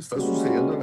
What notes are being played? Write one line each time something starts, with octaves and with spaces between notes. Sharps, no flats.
G3 G#3 A#3 B3 C#4 F#4